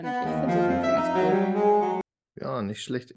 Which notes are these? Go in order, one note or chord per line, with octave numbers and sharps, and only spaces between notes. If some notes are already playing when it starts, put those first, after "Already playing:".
B3
D#2
F3
F2
E5
D#4
F#3
G3
G#3
F#3